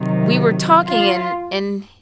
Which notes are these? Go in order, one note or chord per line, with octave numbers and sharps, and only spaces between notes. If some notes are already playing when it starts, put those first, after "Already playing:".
Already playing: C3 D#3 F#3
F4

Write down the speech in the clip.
we were talking, and and